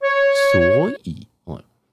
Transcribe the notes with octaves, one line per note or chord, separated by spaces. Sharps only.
C#5